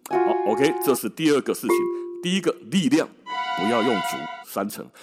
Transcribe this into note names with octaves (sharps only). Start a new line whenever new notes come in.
F4 F#4 G#5
F4 G4
F5 F#5 B5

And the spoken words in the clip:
好，OK，这是第二个事情。第一个力量不要用足三成。